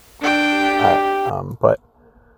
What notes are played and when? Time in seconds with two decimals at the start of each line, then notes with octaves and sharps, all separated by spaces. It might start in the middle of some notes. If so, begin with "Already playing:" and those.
0.21 D4 G5
0.55 G4